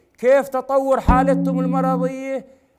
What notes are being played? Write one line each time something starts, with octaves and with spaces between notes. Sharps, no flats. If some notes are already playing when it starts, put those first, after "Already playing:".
F3 C#4